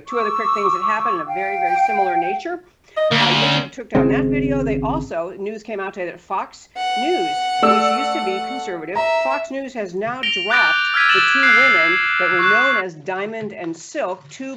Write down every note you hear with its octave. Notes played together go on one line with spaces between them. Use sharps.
C#6 D6 E6
F5 G5
D#5
D2 A#3
C#4
G#1 C#3 G#3 C4
F#5
A3 D5 E6
E5 A#5
A#6 D7 F7 G7
D6 F#6 G6 A6 A#6 D7
E6 F6 G#6 B6 D#7
A6 E7 F#7
F#6 C7
C#6 F#6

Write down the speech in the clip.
Two other quick things that happened in a very, very similar nature. Uh, YouTube took down that video. They also, news came out today that Fox News, which used to be conservative, Fox News has now dropped the two women that were known as Diamond and Silk, two